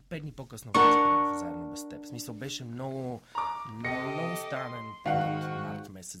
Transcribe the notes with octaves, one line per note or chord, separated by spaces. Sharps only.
D4 A#4 F#5 C#6
A#5 D6
C3 G4 A4 D#5 A#6 C#7
C6
G#2 D#3 F#4 F5 F#5